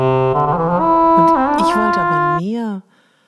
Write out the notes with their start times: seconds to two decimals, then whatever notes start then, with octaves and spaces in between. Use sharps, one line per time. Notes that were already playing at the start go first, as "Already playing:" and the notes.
Already playing: C3
0.35 D3
0.46 D3
0.53 F3
0.57 E3
0.69 F3
0.80 E4
1.36 C4
1.48 D4
1.59 E4
1.70 F4